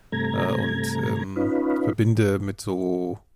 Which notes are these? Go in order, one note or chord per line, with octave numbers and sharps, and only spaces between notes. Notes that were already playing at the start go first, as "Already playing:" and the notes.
G2 C3 A3 A#5 G#6
C#4 D#4 F4 B4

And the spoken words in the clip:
äh, und ähm, verbinde mit so